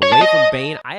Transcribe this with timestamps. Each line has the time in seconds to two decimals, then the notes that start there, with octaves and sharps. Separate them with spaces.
0.03 C#5
0.12 A5
0.21 D#5